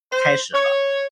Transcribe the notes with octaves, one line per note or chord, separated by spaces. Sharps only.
C5
C#5